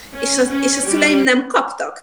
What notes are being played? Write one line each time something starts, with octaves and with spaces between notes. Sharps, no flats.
C#4
C#4
G3 G4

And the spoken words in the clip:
és a, és a szüleim nem kaptak.